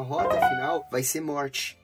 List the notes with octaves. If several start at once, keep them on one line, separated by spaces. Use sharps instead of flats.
F5
C5
D#5
E5
F#5